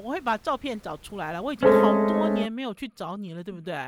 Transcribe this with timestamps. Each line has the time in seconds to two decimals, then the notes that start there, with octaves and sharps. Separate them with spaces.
1.63 G#3 A3 C4 C#4 A4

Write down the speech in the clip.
我会把照片找出来了。我已经好多年没有去找你了，对不对？